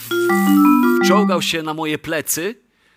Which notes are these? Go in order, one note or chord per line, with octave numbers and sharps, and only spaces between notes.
F4
G3 D6
D4
E6
B3
F4 D6
G3
D6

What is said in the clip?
wczołgał się na moje plecy